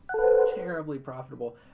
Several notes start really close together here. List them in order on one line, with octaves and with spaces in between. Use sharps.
F#5 A4 B4 C5